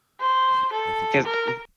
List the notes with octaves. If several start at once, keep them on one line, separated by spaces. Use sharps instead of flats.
C5
A4
A#4